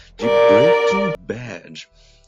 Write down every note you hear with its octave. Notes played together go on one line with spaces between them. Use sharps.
A#4 D5